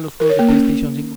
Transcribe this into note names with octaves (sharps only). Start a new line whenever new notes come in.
A#4
C#5
A#3
C#4